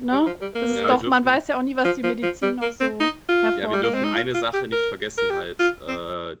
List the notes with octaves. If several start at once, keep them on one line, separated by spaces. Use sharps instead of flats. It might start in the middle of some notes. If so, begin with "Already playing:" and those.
G3
F3
G3
A#3
F3
F3
F3
G3
A#3
C4
D#4
F4
G3
A#3
C4
D#4
F4
F4
G4
A#4
A#4
G4
F4
C4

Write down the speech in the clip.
ne? Es ist ja, doch, man weiß ja auch nie, was die Medizin noch so ja, wir dürfen eine Sache nicht vergessen, halt, äh,